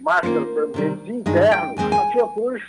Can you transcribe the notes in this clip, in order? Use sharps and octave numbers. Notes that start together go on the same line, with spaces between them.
D#3 A#3 C#4 F4 C5
C3 D#3 G3
G2 D#3 G#3 D#4 D#5
G5
D#2 C#3 G#3 C4 G#5
G#5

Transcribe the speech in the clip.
máscaras para ambientes internos, a Fiocruz